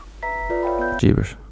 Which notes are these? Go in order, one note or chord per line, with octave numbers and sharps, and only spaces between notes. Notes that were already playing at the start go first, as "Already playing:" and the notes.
B4 E5 A#5 B6
F4 A4 B4 D5
C#5 E5 F5 G5 A5 B5
B3 G6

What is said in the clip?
Jeebers.